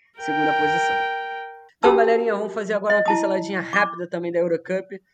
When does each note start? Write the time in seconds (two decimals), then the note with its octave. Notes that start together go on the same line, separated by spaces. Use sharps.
0.20 A#4 G5
1.83 C#4 F#4 G4 A#4 A5 E6
2.90 D#5
3.06 E4 A5 D#6
3.73 D6